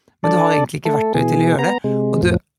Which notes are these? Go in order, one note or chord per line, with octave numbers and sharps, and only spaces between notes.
D4 A4 D5
A3 A4
B2 E3 G#4
B3 A#5
C3 G#3
F2 A2 F3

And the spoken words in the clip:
men du har egentlig ikke verktøy til å gjøre det, og du